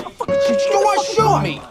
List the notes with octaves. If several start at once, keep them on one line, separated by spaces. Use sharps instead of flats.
C#5
D2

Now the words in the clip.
I'll fucking shoot you. You want to shoot me?